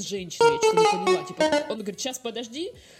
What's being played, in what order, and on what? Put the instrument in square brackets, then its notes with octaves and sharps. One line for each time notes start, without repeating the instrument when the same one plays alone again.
[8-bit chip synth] A#4
A4
A4
G#4
F#4
D#4
D4